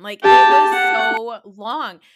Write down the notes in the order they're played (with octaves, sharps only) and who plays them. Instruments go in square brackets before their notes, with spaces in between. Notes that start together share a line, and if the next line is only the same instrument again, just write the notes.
[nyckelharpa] G4 A5
F#5